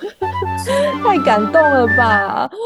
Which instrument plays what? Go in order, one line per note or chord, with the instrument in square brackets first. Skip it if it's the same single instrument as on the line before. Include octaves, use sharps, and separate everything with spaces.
[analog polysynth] F#2 [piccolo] A5
[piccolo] B5
[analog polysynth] F#2 [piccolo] A5
[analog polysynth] G3 [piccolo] B5
[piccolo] C6
[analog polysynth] D4
[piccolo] D6
[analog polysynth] F#2 [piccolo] E6
[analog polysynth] D4
[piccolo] A6
[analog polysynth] D4 [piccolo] G6
[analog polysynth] F#2 [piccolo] A6
[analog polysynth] G3 [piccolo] A6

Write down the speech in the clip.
太感动了吧！